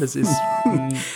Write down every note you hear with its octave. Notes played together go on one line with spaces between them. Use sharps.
E5 A5